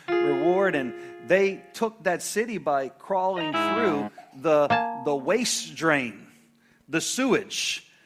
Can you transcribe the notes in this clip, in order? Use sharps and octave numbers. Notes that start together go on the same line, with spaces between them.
F4 G#4
D#5 A#5
G#2 E4 G#4
G#2
A#3 G#5 A5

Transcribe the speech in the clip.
reward. And they took that city by crawling through the, the waste drain, the sewage.